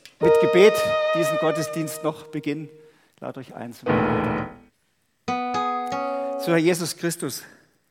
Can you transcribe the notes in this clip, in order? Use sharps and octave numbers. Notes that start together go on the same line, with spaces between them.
A#4 D#5
E1 A1 D2 A#2 D#3 B3
B3
G#4
C#4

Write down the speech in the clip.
mit Gebet diesen Gottesdienst noch beginnen. Lade euch ein zum Gebet. So, Herr Jesus Christus,